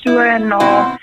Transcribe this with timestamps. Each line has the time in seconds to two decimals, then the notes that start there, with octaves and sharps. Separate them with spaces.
0.07 E4
0.60 B2 C4 E4 F#4